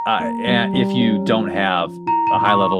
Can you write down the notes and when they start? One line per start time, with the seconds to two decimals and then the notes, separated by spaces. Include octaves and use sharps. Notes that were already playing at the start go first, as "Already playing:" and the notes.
Already playing: A#5
0.20 A#3
0.47 G3
0.74 G3
1.00 C#4
1.26 F3
1.54 C#4
1.80 F3
2.06 E4 A#5
2.27 A#5
2.34 A#2
2.47 C#6